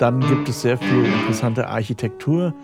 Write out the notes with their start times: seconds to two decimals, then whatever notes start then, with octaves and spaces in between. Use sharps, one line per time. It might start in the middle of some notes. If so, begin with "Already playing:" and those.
0.22 D3
0.82 G2
1.04 G2
1.12 A2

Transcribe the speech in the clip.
Dann gibt es sehr viel interessante Architektur